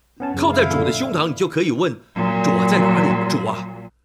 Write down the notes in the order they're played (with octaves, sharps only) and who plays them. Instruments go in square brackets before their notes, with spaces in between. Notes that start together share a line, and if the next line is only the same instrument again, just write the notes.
[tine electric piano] B3 C#4 A5
F#2 C#3
[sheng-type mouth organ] E4 F5
[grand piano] A#2 D3
[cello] A#2 F#3